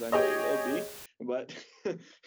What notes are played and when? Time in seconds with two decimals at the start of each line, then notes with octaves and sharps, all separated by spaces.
0.12 G4 G#4 C#5 D#5